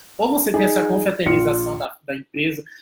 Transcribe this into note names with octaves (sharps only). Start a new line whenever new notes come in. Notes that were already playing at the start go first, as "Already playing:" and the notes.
D#4 G#4
A#1 F4 C#7